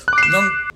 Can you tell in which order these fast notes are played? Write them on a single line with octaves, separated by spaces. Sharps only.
F#6 D6 C7 E7